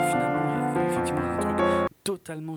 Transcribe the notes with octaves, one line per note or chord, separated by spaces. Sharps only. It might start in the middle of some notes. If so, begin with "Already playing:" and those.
Already playing: D3 F3 B3 D4 F5
D4
D3
B3
F3
F2
F2
G#3
F3 C#5